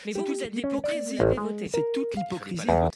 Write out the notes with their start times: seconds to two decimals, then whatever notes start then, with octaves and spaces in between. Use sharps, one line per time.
0.15 G4
0.64 C#4
0.84 D5
1.20 A1
1.37 G#3
1.74 A#4
2.17 F5
2.69 E2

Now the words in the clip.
Mais vous, vous êtes député, vous l'avez voté. C'est toute l'hypocrisie.